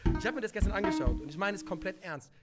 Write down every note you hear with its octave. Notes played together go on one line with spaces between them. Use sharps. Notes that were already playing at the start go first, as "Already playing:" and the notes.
E4
D#4
C#4
D#4
D#4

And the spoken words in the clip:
Ich habe mir das gestern angeschaut und ich meine es komplett ernst.